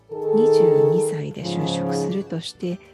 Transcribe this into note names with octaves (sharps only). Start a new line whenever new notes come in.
D#3 G#4 A4
G#2 C#3 F3